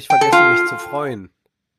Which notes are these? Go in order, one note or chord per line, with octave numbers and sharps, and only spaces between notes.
G5
A4
F4